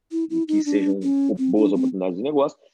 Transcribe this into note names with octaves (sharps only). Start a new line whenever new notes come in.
E4
E4
D#4
D4
C#4
C4
D4
C4